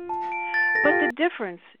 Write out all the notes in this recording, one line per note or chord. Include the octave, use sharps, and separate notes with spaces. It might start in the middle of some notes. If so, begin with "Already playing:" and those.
Already playing: F4
A5
D7
A6
A4 A#6
G4
F4